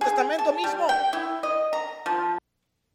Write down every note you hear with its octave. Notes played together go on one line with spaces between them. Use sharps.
G#4
A5
G3
G5
E4
D#5
A#5
F3